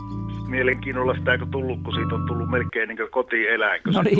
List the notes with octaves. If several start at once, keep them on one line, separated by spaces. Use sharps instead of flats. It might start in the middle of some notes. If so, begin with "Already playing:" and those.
Already playing: A1 A2 G3 D4 B5 D6
A1 A2 G3 D4
F#2 C#3 E3 B3 D4
F#2 C#3 E3 B3 D4 C#6 E6